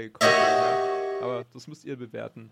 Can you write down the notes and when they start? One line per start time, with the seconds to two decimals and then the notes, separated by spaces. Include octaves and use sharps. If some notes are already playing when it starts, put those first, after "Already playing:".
0.21 F#4 G4 C#5 D#5 E5